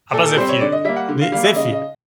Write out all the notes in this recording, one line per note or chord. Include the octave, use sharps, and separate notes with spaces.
A#2 A4
A4
G3 C4 C5
C#5
D3 D5
D#5
G3 A#3 E5
F#5
D3
F5
G3 A#3 F5
E5
C#3 D#5
D#5